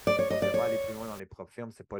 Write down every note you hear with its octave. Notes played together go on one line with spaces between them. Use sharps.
D5
C#5
D#5
D5
C#5